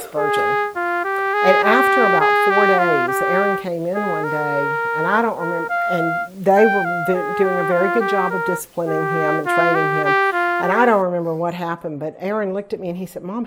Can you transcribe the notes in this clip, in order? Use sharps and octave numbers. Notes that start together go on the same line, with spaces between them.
G#4
F4
G4
G#4
G4
G#4
G4
F4
G4
G#4
A#4
A#4
F5
F5
G5
F5
G#4
G4
F4
G4
A#4
G4
F4
G4
G4
F4
G4